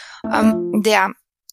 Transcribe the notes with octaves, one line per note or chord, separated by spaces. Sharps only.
A3
D4
A3
F3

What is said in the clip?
ähm, der